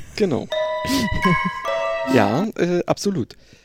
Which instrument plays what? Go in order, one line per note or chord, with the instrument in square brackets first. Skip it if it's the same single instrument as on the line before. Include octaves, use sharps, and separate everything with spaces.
[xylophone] D#5 [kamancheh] B5
[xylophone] C6 G#6 C#7
[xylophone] C#5 D6 [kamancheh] E5 A#5
[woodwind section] C4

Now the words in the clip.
Genau. ja, äh, absolut.